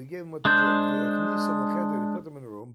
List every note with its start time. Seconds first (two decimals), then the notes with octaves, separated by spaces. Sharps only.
0.45 G#3 D4 C5 G6